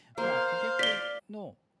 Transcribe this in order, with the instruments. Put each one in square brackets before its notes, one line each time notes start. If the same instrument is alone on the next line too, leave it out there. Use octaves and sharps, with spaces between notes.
[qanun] A#3 [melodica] C5 [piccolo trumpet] F5
[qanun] D5 [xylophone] B6 G7